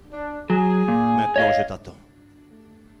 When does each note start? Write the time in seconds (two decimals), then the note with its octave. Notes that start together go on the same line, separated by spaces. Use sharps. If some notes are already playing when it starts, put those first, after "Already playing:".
0.12 D4
0.50 F#3 G#4
0.88 A#2
1.36 C#5 D#5 F5